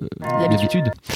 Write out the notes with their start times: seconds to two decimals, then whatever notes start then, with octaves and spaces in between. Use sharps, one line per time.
0.22 D#3 F4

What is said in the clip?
L'habitude.